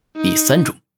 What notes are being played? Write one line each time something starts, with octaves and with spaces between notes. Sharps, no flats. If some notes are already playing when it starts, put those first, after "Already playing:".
D#4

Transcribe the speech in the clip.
第三种